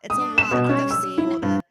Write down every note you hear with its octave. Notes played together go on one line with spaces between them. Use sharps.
D#6
E7
B2
C#4
E6
E4
G2